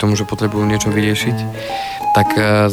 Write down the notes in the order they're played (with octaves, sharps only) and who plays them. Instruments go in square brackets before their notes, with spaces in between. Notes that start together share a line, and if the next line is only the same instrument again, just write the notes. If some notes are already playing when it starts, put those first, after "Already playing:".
[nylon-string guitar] G#4
G#3
G#3
D3
A2
C#5
G5
G#5
D#4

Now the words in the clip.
tomu, že potrebujú niečo vyriešiť, tak uh,